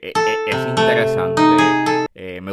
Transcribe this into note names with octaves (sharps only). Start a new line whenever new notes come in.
A4
C3
A3
D#4
G#4
A4